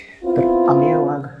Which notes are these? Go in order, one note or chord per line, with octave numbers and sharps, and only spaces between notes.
B3 C4 E4 F4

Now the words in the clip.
तर अमेय वाघ